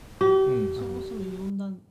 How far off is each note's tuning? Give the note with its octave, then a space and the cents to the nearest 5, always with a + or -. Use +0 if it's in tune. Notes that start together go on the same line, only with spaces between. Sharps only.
G4 -35